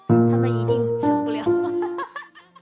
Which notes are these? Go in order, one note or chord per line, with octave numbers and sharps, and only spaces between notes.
A#2
A#4
D4
F4